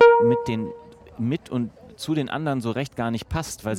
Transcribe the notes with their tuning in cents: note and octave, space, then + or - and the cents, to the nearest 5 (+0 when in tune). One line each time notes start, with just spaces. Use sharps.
A#4 +15